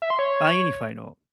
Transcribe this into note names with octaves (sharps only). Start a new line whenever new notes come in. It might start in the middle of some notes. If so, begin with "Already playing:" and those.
E5
C6
C#5